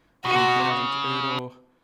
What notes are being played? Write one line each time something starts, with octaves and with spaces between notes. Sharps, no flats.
B2 F#4
C3
B2
C3
C#3